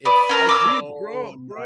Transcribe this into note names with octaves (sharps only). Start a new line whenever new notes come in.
B3 D5
C#4 A#4 A5
D6 E6